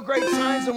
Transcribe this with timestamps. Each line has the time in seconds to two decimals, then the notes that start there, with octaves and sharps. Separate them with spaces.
0.16 E4
0.22 C5
0.27 F4
0.33 C4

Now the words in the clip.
great signs and